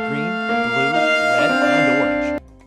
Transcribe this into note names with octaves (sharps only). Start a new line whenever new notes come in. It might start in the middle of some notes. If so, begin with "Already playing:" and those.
Already playing: A3 F5
A#3
D#4 F5
D4
C4
D4